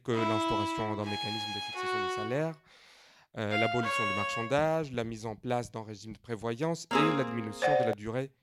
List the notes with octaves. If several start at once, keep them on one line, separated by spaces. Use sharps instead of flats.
E4
G#5
F#4
F5
C#5
A#3 C4 G#4
C5 D5 F#5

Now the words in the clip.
que l'instauration d'un mécanisme de fixation des salaires, euh, l'abolition du marchandage, la mise en place d'un régime de prévoyance et la diminution de la durée